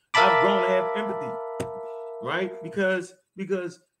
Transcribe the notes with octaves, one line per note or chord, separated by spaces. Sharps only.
A#4 E5 F5 A5 B5 D6